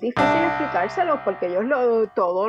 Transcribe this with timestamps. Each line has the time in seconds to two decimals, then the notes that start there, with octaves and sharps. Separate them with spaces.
0.17 C2 D4